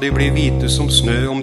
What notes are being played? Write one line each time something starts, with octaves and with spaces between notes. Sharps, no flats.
C2